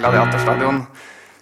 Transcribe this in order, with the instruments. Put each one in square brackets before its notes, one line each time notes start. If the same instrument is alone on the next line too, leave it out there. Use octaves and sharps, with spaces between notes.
[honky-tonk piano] B1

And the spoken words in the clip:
gladiaterstadion.